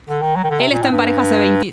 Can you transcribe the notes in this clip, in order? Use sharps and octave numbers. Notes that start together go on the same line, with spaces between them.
D3
D#3
F#3
D#3
D3
C3
A#2
A2
G2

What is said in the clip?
Él está en pareja hace 20...